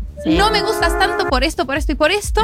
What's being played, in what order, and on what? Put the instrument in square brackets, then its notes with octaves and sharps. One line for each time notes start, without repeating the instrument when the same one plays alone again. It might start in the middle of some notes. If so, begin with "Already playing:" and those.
[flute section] D5
D4 F4 G#4 E5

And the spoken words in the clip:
Sí. no me gustas tanto por esto, por esto y por esto.